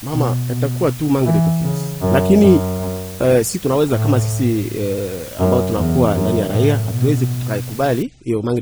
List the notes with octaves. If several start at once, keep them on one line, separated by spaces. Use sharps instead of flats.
B2
B2
E3
C#3
F#2
F#2
A2
F#2
E2
F#2
A2
B2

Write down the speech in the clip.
mama yatakuwa tu manque de confiance. Lakini uh, si tunaweza kama sisi uh, ambao tunakuwa ndani ya raia hatuwezi tukaikubali hiyo manque